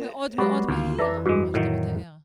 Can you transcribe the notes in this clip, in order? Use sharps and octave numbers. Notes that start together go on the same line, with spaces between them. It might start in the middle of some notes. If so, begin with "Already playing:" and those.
F#3 G#3 F#4 G4 B4 D5
D2 D#3 A#3 F4
F2 E3 A4 B4 D5 E5 A#5 D6
G2 G#3 F#4
A2 D#3 F#3